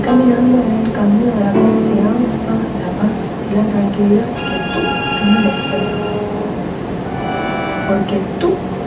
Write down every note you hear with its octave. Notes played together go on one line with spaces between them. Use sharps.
B3 C#4 G#4 A4 C5
A3 D4 E4 F#4 A4
G#5 F6
G#3
E4 F#4 G4 D5 F#5